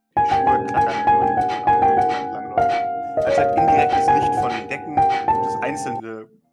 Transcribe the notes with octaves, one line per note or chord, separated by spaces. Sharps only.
G#5
G5
G#5
G#5
G#5
G5
F#5
G#5
G5
F#5
F5
D#5
C#5
F5
G5
G5
F#5
G5
G#5
G#5
F#5
G5
A5